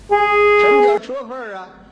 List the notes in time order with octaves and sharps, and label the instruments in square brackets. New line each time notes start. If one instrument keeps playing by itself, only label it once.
[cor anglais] G#4